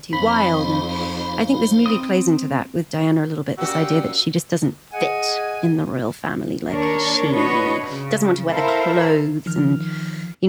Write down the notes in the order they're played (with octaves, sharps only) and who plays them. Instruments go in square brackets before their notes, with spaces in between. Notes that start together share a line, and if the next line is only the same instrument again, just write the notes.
[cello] F2 [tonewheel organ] D#4 C5 F5 [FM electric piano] B5
[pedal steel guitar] C4 D#6
[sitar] A#2 C#4 F#4 [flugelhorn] G4 [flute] E6
[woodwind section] G#4 D#5 F#5 G#5
[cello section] D#2 D4 A#4 C#5
D4 F#4 B4 C#5 D#5
C#3
E4 A4 A#4 C5 E5 F5
[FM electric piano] D#3 F6 [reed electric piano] F3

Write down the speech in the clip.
too wild. And I think this movie plays into that with Diana a little bit, this idea that she just doesn't fit in the royal family. Like she doesn't want to wear the clothes and you